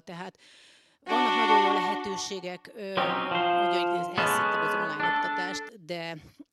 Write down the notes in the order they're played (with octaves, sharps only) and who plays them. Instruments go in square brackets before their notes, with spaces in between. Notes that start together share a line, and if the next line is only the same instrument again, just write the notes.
[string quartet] D4 F#4
[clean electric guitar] F#3 C4 C#4 D#4 G4
F3 C5
G#3 B3 C#4 A4
D4 A4